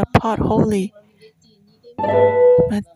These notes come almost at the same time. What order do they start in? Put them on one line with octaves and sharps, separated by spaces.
A5 D5 E5 B4